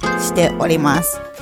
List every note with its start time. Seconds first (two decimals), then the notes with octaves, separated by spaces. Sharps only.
0.03 F3 A3 B3 G#4 C5
0.43 B5
0.95 D5